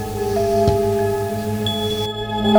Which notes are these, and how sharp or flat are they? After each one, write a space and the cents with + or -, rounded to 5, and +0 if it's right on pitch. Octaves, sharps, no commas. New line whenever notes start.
G4 +45